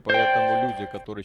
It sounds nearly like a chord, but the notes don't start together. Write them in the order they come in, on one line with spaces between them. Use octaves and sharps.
C5 G5 D5